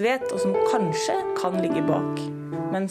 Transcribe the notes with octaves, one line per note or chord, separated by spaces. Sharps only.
B4
B4
A4
A4
G4
E4
D4
D3
E3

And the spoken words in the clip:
vet, og som kanskje kan ligge bak. Men